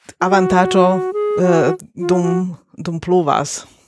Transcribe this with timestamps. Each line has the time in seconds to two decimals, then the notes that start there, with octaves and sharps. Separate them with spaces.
0.21 F4
0.25 F#4
1.13 G#4
1.42 F#4
2.00 F4
2.22 F#4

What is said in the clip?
avantaggio uh, dum, dum pluvas.